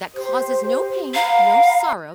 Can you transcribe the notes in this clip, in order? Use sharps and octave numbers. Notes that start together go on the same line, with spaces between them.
G4 C5
F5 F#5 A#5 B5